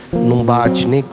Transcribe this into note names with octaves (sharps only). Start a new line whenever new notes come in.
F3 A#3
A#2
F#3 C4